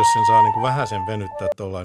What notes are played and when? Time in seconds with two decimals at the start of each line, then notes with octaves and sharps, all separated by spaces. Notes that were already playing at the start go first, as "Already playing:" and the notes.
Already playing: A#5
0.45 A5
0.56 G5
0.66 A5
1.33 D5